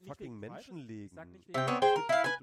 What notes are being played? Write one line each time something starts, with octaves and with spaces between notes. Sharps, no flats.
C3 G5
B3 C4 D4 C#5
G#4 C5 G5
A#4
E4 F5
B4 G#5